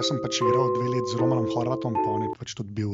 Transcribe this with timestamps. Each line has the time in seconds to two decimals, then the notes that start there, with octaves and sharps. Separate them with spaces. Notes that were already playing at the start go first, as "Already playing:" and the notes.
Already playing: E4 G4 C5 D#6
0.41 F#4 B4 C6
1.18 E4 A4 C5
1.95 D#4 F#4 A4 A5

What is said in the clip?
Jaz sem pač igral dve leti z Romanom Horvatom, pa on je pač tudi bil